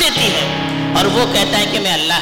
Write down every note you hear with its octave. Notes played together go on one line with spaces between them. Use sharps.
D#3 C#4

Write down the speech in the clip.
دیتی ہے، اور وہ کہتا ہے کہ میں اللہ